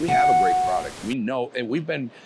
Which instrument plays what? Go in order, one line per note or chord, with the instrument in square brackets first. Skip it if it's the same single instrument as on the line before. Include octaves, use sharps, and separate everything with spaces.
[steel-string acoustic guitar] F#4 F#5